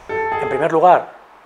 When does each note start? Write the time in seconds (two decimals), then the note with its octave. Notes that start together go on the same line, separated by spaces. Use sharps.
0.09 A4
0.32 G#4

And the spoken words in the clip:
En primer lugar,